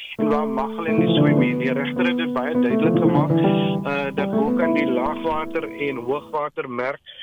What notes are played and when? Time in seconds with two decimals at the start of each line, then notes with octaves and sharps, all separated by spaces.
0.19 A3
0.88 A3
0.98 F3
1.07 E3
1.17 D3
1.28 A3
1.37 B3
1.96 B3
2.55 B3
2.70 A3
2.84 F3
2.94 F3
3.05 F3
3.15 D3
3.30 E3
3.44 G3
4.18 G3
4.33 A3
4.47 B3
4.62 E4